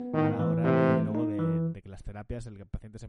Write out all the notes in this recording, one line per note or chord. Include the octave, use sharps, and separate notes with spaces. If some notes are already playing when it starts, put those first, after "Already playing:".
Already playing: B3
A2 D#3
E3
A2 C3
A3
D#4
E3